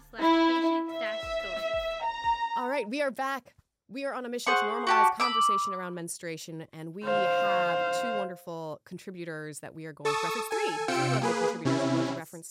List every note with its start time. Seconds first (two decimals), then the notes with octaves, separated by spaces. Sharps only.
0.19 E4
0.91 E5
2.04 A#5
4.46 G#4 C5 F#5 C#6
4.87 F#4 G4 A5
5.20 B5 D6 E6
7.04 C5 F5
10.05 A4 A5 C#6 D#6 E6
10.51 A4 G#5
10.88 C3 F4 G5 E6 C#7 D7
11.21 A#3 G#4 B4
11.65 C3 C#4 E4